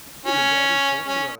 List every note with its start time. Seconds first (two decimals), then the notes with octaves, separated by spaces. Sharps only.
0.26 C#4
1.06 C#4